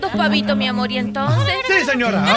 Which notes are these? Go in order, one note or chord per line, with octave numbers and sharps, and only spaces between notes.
G#3
G3